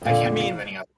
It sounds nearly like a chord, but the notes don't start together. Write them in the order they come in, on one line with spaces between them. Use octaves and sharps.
F2 A#2 D3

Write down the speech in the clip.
I can't I think mean- of any other.